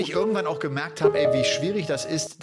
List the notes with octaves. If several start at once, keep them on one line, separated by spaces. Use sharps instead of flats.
A4
G#4
D5
D#5
D5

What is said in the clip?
ich irgendwann auch gemerkt habe, ey, wie schwierig das ist,